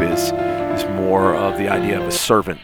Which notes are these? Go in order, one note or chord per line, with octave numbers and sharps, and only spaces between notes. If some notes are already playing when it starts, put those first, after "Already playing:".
Already playing: G2 E3 D4 E4
F4
F4
E4
D4
E4
F4
G4
A2 F3 F4
C5